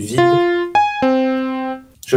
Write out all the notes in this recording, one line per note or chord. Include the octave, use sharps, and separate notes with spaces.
F4
G#5
C4